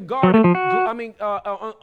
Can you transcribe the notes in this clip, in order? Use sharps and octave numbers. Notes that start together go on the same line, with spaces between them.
F#3
A3
F3
F#4